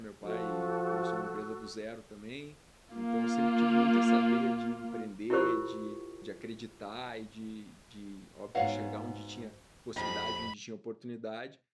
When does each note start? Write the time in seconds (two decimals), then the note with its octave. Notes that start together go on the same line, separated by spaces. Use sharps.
0.23 F3 F#4 A4
2.94 A#3 F4
5.30 E4 F4 G4 A#4 C5 C#6
8.55 G#2 B3 F#4 C#5 F5 F#5
9.96 F2 F4 G4 D#5 B5